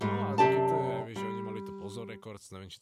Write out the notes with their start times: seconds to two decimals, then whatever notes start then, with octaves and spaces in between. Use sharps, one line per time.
0.01 G#2 G3
0.38 F#2 C3 G4 D5 A5
1.16 G3